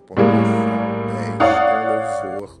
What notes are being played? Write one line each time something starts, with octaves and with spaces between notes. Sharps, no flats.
A2 G3 G#3 A#3
C#5 D5 F5 F#5 D#6